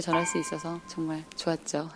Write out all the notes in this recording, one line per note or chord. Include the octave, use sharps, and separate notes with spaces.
C6 G6 C#7 D7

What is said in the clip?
전할 수 있어서 정말 좋았죠.